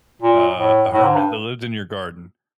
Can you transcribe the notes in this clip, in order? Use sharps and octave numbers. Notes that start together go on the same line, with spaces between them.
A#2
A2
A2
G#2
G2